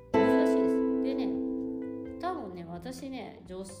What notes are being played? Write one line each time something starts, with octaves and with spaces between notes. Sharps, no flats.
C4 E4 A4 B4